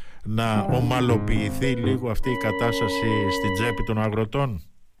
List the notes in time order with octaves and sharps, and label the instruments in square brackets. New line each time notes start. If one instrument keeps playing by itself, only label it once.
[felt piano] G3
D#2
D3
C3
G#2
G#1
B4
G#2
[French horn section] C#4 A#4 [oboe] B5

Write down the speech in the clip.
να ομαλοποιηθεί λίγο αυτή η κατάσταση στην τσέπη των αγροτών